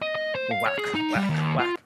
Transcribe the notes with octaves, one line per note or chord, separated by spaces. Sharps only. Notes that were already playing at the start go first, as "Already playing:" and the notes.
D#5
D#5
C5
F5
C#5
G#4
D#4
G3
D#2
F4